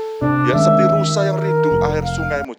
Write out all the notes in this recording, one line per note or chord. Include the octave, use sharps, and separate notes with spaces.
C3 D4
D#3 G#3 C#4 E5
D#3
A#4
F1
F5